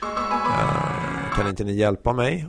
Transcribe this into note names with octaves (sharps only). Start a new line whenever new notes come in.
G#3 C#6 E6
B3 C#6 E6
B3 G#5 B5
B3 B5 D6
D2
D2
A1
C#4
A1
C#6 E6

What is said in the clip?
Eh, kan inte ni hjälpa mig?